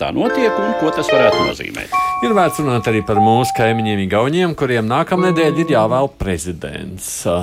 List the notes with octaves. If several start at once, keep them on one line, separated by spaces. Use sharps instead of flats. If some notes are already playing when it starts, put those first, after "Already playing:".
D4 F4 A4 C5 G6
G#4 A4 D#5
B1 F4 D#5 C6
F#5 C#6 D7
G5
E3 F3 C#6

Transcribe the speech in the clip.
tā notiek un ko tas varētu nozīmēt? Ir vērts runāt arī par mūsu kaimiņiem, Igauniem, kuriem nākamnedēļ ir jāvēl prezidents.